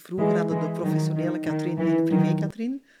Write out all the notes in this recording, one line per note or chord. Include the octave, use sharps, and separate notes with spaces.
E3 G#3
E3 G#3
D#3 F#3
D#3
D#3
E3
D#3 F#3